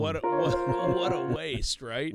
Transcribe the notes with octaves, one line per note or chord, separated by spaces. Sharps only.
F4 A#4
C#5
C5
C5
A#4
C#5
C5
F#5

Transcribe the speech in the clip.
What a, what what a waste, right?